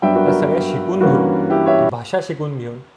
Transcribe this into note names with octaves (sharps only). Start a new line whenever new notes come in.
G2 F#3 B3 D4 E5 G5
F#4 A#4
F#4 A#4
F#4
G2 E3 A#3 C#4 F#4
E4 G4
C#5 E5